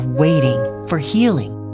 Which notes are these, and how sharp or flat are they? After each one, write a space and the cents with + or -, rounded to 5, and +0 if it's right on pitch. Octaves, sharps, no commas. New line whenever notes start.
C#5 -35